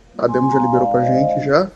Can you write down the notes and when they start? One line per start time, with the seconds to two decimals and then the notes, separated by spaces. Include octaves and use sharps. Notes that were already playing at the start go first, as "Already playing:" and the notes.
0.13 G3 A#3 F4
0.28 G#5 C6
0.43 G#5
0.51 A#5
0.59 F5 G#5
0.74 G#3 D#4 D5 F5
1.02 C5 D#5
1.32 G3 D4 F4